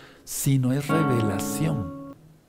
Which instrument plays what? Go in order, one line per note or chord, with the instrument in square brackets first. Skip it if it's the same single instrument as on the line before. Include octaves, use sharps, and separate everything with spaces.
[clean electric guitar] G#2 D3 [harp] C#4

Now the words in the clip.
sino es revelación.